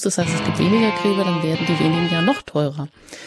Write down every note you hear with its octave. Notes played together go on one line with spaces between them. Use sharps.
G#2 E3
G3 C5
F3
C4 A#4
G#4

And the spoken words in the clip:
Das heißt, es gibt weniger Gräber, dann werden die wenigen ja noch teurer.